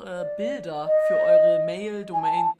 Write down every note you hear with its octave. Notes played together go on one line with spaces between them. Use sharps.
D5
D#5
G#5
A5